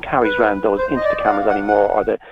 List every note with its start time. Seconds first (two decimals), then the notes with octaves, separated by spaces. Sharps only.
0.23 B4
0.78 C5
0.96 D#5
1.04 D5
1.24 F#5
1.31 F5
1.49 F#5
1.67 F#5